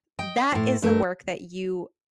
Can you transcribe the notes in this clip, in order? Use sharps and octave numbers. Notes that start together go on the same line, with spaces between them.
D#5 G5
A2 C5
G2 A3 A#4